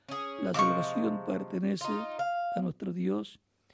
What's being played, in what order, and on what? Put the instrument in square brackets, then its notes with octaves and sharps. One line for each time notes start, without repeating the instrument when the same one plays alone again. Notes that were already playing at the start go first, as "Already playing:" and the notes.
[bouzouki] C#4 G#4
[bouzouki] C3 F3 G#3 [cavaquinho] C#6 D6
[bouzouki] D#4 F4
F5